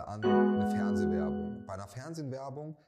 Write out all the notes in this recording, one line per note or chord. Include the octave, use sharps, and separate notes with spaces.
G#3 B3 F#4 F#6